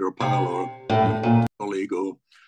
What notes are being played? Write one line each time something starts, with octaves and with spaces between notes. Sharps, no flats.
C3
A2
A#2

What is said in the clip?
or a pal or a, mm-hmm. a colleague or